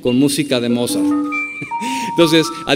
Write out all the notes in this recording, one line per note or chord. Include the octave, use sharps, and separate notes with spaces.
F7
B4
D4
D#6
D7
A#5
D6
E6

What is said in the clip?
con música de Mozart. Entonces, a